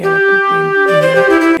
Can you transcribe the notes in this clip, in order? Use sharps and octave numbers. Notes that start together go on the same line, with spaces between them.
G4
D5
C5
G4
E4
E4